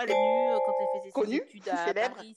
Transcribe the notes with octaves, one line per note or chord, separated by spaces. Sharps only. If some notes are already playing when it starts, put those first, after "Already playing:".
C5 D5 G#5 A5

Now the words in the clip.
elle est connue quand elle faisait ses études à Paris.